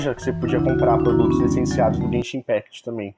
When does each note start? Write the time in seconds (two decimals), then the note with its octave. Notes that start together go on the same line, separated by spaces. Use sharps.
0.18 F#2 E3
0.42 E4
0.48 D2 C#3 E3 D4
0.59 E4
0.69 F#4
0.79 D2 D3 F#4
0.90 E4
1.00 D4
1.05 F#4
1.09 F#2 E3 E4
1.20 D4
1.25 B3
1.30 C#4
1.40 F#2 D3 G3
1.71 E2 D3 F#3
1.91 G3
2.01 D3 A3